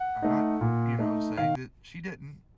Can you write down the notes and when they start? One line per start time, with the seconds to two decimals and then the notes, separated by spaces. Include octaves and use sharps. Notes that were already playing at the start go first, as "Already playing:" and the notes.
Already playing: F#5
0.22 A3 D#4
0.61 A#2
0.99 A3 D#4
1.38 D#3 F5